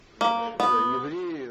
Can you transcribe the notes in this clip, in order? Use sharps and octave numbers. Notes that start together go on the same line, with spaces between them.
A#3
B3